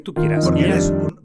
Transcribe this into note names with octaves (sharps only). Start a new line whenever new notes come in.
D#3 F4
D#4
F2
D4
G3
D4